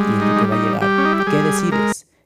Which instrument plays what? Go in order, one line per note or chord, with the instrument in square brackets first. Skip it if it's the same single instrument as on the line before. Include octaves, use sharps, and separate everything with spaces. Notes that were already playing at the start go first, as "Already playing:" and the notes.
Already playing: [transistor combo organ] G3 G#3
D#4
G3
D#4
G3 G4
C#4
D#4
E4
G4
G3 G#4
G#3 A#4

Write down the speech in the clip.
y es lo que va a llegar, ¿qué decides?